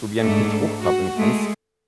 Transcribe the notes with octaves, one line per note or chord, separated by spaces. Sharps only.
G#2 A3 D4 A4
F#4
G#3 A3